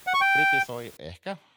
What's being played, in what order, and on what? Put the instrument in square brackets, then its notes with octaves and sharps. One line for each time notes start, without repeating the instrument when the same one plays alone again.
[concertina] F#5
C#6
G5